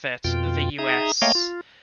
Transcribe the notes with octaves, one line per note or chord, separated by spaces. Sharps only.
F2 B2 F4 G5
D#4 G#4 E5 A#5 D#6
A3 A#3 C#5 D#5 F5 G5
F4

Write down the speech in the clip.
that the US.